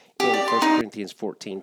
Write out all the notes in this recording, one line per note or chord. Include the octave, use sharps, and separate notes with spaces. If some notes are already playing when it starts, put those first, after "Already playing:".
G4
D5
C6
D#4